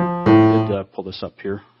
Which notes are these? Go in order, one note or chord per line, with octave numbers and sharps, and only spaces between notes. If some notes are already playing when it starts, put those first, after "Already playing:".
Already playing: F3
A2